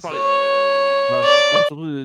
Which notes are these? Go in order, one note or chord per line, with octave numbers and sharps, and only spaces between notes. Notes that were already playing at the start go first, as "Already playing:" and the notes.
C#5
D5